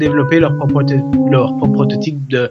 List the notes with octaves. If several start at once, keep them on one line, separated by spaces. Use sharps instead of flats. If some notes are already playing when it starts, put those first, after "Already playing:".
B4
D3
C#4
C4
G#3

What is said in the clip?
développer leur propre leur propre prototype